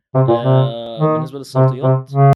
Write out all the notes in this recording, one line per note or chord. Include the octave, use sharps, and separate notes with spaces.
C3
A#2
C3
D#3
C3
C3
C#3